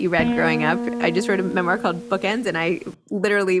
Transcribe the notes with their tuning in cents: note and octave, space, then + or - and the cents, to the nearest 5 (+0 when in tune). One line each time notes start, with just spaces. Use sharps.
A#3 +40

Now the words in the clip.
you read growing up. I just wrote a memoir called Bookends, and I literally